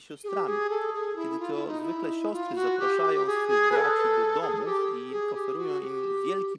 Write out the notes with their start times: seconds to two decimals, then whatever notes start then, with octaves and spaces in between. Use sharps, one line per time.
0.24 G#4
0.28 G4
0.46 G#4
0.70 A4
0.93 G#4
1.16 E4
1.39 F4
1.54 E4
1.67 D#4
1.82 E4
2.33 F4
2.55 F#4
2.79 G4
3.02 G4
3.26 G#4
3.48 G#4
3.72 B4
3.76 A4
4.41 G#4
4.65 G4
5.11 G#4
5.34 G4
5.57 F#4
5.81 G#4
5.84 G4